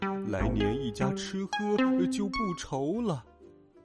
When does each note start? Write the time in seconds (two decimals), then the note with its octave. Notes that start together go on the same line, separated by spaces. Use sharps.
0.02 G3
0.40 G#1
0.60 G#4
1.01 G3
1.53 G#5
1.78 C4
2.34 C#6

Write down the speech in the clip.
来年一家吃喝就不愁了。